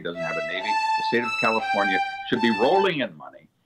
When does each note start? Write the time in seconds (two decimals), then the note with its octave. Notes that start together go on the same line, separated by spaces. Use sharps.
0.18 E5
0.61 A5
1.24 E6
1.62 G5
2.37 A5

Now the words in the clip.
It doesn't have a navy. The state of California should be rolling in money.